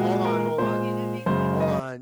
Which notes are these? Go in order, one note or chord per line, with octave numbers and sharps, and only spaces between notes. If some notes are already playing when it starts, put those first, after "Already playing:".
Already playing: A#2 G#3 F#4
A#4
A#2 G#3 C5
F#2 C#3 G#3 C5
D#5